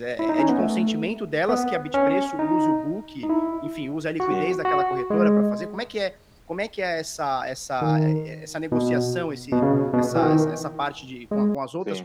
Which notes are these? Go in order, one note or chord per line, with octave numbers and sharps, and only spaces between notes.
E4
D#4
C#4
B3
A3
B3
C#4
D#4
D#4
E4
F#4
F#4
G#3
D#3
B2
B2
C#3
B2
E3
D#3
G#3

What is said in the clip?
É, é de consentimento delas que a Bitpreço use o book, enfim, use a liquidez Sim. daquela corretora para fazer? Como é que é? Como é que é essa essa essa negociação, esse essa essa, essa parte de com, com as outras Sim.